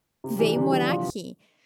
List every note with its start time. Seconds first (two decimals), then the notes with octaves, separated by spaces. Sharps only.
0.24 C3
0.39 E3 G3 D4
0.56 C3
0.71 E3 G3 D4
0.87 F3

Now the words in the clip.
veio morar aqui.